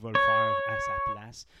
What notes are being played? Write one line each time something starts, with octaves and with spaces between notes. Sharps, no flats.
C#5